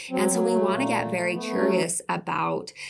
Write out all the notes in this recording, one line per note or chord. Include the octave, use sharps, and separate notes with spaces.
F#3 C4
C4
F#3 B3
A#3
A3
A#2 A#3
A3
A3
A3 B3
B3
F#3
C#4